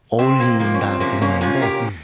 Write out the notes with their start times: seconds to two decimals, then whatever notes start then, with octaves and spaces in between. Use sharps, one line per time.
0.19 C3 C4
0.40 A#3
0.59 F3 A#3
0.74 C#4
0.81 C4
1.00 C3 A#3 C#4
1.21 A#3 C#4
1.41 C3 C#4 F4
1.62 G4 A#4